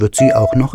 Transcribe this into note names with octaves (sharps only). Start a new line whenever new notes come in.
E5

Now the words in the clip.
wird sie auch noch